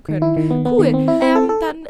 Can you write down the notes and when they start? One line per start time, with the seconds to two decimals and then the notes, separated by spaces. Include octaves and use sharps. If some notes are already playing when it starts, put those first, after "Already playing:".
0.09 D#3
0.22 E4
0.36 D#3
0.50 B3
0.65 B3
0.79 D#3
0.94 C4
1.08 E4
1.22 C4
1.35 A4
1.49 A4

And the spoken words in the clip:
können. Cool. Ähm, dann